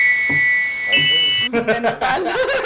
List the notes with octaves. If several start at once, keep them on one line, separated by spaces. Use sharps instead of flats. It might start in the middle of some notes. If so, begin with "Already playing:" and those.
Already playing: B6 C#7
E7 F#7